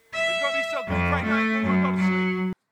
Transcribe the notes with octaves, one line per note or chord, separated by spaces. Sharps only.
E5
F2
A3
F#2
F#3